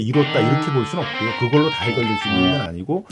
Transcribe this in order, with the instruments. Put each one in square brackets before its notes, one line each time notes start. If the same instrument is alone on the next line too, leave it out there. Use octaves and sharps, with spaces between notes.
[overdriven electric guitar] C3
[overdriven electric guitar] D3 [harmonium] D#3
[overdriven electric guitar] A#3
C4
[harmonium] G2 [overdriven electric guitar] A#4
[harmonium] A2
[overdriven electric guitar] A#4
[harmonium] G2
[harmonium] G2 [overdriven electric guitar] A4
[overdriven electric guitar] A4
[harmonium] F#2 [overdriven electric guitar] G4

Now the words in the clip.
이뤘다 이렇게 볼 수는 없고요. 그걸로 다 해결될 수 있는 문제는 아니고.